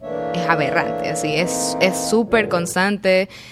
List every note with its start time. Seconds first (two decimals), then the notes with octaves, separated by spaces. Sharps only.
0.01 E3 A3 A#3 D4 C#5 E5
1.35 E3 A3 A#3 C4 D#4
2.24 G2 A#2 D3 F#3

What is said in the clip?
es aberrante, así, es súper constante